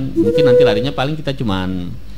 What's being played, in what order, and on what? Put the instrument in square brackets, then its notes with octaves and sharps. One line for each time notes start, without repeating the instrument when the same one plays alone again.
[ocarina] E4
A#4
B4